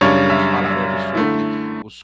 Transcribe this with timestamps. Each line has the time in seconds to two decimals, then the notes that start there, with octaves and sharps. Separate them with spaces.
0.01 F#2 C#3 G3 D4 C#5
0.30 E5
1.15 D3 A3 E4